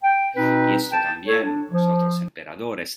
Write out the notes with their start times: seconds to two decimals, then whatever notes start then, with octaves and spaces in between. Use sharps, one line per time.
0.03 G5
0.36 B2 C4 D#4 B4
0.92 G5 A5
1.27 A4 C#5
1.43 D4
1.71 F3